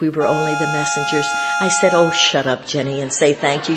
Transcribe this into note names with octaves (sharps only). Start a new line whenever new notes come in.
F5 G#5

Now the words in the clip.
We were only the messengers. I said, Oh, shut up, Jenny, and say thank you.